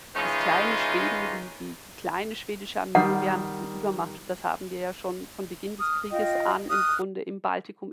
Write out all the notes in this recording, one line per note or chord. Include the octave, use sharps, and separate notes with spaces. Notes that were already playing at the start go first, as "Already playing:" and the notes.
D#3 E3 G#3 C#4 D#4 F4
D#3 G3 F#5
D#6 F6
F4 D#5 G5
D#6 F6 F#6